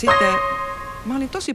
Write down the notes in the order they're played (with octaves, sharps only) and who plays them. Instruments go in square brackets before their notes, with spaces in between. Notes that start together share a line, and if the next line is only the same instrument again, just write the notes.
[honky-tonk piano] C#5 C6 D#6 A#6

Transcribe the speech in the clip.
sitten mä olin tosi